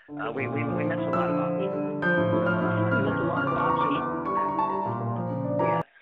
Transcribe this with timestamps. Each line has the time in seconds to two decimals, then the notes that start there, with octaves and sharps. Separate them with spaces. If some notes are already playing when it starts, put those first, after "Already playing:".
0.08 D3
0.24 A3
0.38 A#2
0.53 A#2
0.68 F3
0.83 D3
0.98 E4
1.13 F3 E6
1.27 D3
1.42 D3
1.58 G3
1.73 D3
1.87 D3
2.02 F3 G6
2.17 A2
2.33 A2
2.46 F3 F6
2.61 A2
2.77 E4
2.91 C#3 F6
3.06 E2
3.21 C#4
3.37 C#3 F6
3.47 E2 D6
3.58 C#6
3.66 E2 A#5
3.76 C#6
3.81 D3 D6
3.95 E2
4.11 E4
4.26 G3 C#6
4.37 D3 A#5
4.48 C#6
4.55 E4 A5
4.70 G3 A#5
4.85 A#2
5.01 A#2
5.15 F3
5.30 C#3
5.44 D4
5.59 E3 A#5